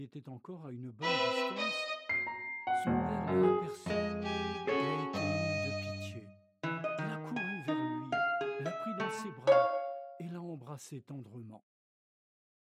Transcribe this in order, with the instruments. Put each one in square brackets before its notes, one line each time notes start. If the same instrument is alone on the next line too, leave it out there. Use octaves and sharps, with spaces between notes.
[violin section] C4 B4 E5
D#5
[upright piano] C7
A#5
F#5
E1
F#2
G#4
[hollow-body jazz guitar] F2 G#3 [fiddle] D#5
[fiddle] G4 G#5
[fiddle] C#4 F#4 [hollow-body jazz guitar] G#4 A4 C#5
[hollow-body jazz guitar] G2 [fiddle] D#5
[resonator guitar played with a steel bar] E3
D#5
D#3
G#5
D#4
F5
G#4
E5
A3
[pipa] C#5 F5